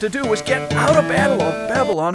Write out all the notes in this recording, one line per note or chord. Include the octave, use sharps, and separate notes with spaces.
D3
D3
D3
D3
E3
G3
A3
D4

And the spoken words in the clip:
to do was get out of Babylon